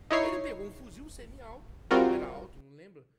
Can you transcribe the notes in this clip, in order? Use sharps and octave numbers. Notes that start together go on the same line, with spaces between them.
D#4 E4 C#5 C7
G3 C4 F4 F#4 A#4